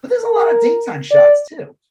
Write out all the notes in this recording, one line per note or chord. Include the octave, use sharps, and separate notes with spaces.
A#4
D5